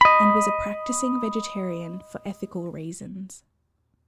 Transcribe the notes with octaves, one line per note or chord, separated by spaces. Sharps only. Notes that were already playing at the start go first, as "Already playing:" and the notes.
D#5 B5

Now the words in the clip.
and was a practicing vegetarian for ethical reasons.